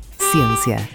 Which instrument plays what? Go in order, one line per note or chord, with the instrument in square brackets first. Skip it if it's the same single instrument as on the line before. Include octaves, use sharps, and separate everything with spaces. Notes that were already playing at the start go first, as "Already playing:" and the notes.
[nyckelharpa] G4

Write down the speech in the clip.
ciencia,